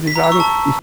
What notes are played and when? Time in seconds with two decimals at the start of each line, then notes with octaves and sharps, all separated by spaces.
0.07 B6
0.16 A#5
0.24 E6
0.32 C#6
0.40 A5